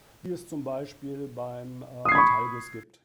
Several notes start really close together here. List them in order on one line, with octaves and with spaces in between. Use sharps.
D#6 C7 G#6 B5 C#6